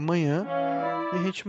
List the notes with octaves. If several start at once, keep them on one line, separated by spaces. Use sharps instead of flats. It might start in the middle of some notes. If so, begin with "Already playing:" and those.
E3 C#4 F5
E4 D5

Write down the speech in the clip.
manhã, e a gente